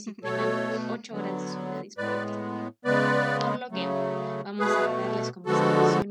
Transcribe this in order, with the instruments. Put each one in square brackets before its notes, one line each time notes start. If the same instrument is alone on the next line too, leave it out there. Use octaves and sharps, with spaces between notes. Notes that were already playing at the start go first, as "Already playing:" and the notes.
[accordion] B2 A3 A4 C#5
D3 F#3 B3
A2 G#3 B3 B4 D5
C#3 G#3 B3 B4 D5
C#3 F#3 A3
B2 A3 G#4 B4
D3 F3 G#3 B3 F#4 A4